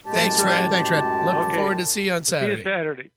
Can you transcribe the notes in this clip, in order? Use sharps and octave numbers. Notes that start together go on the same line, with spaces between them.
F#2 A2 G#3 G4 A5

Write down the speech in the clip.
Thanks, Red. Thanks, Red. Looking Okay. forward to see you on Saturday. See you Saturday.